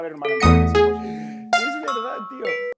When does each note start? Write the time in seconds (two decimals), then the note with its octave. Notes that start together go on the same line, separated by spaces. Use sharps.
0.25 A4 B6
0.40 E2 A3 F#5 D#6 A#6 C#7
0.75 G#4
1.53 F5
1.88 C#6 E6 F6
2.45 B4 B6 D7